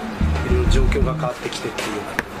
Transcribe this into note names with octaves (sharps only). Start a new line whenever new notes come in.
D#2
D#2
D1
D2
D#3